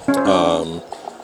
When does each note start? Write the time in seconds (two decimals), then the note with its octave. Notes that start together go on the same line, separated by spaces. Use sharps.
0.08 C#4
0.17 C5
0.25 D4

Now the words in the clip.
um,